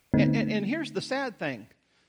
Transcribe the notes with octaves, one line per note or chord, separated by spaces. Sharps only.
D3 A3 B3 C4 D#4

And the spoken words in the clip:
And, and here's the sad thing.